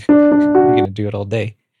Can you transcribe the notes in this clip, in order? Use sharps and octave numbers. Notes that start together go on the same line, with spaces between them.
D4
D4
F#4